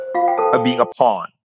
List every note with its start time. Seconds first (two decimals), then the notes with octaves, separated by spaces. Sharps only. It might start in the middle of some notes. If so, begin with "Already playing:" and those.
Already playing: C5
0.15 F4 F5
0.28 G5
0.37 A4 C5 A5